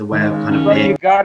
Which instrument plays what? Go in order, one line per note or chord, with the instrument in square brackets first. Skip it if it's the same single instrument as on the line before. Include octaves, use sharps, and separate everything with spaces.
[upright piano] D#3 [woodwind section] G#3
[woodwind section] C#3
[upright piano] D#3 [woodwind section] C#4
[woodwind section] C#3